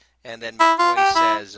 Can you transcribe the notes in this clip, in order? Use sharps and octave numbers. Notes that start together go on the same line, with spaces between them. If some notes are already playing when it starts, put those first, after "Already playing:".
E4
F4
G4
E4